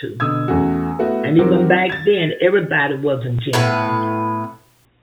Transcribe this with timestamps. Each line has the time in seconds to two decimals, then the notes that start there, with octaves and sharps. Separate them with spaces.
0.20 B2 D3 D#6 E6 G#6
0.48 E2 A3 C#4 F#4
0.99 A3 B3 E4 F#4
1.39 D#3 F#3 C4 F#4 G4 A#4
1.89 G#6 A6
3.53 A2 B3 B4